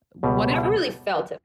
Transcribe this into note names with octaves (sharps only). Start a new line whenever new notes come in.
C#2 B2 G3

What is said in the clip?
What if I really felt it.